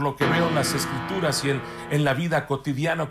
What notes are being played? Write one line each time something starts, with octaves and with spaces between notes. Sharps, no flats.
F2 A#2 E3